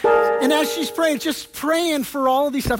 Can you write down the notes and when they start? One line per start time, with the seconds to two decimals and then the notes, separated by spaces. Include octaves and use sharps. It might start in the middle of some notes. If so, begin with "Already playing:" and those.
0.04 G#4 A#4 D5 A5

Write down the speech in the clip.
And as she's praying, just praying for all of these stuff.